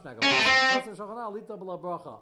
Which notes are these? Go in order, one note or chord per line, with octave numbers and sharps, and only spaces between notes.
C#4
C3
A3
C4